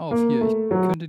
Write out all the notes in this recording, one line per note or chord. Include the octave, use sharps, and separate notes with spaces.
A#3
A3
F#3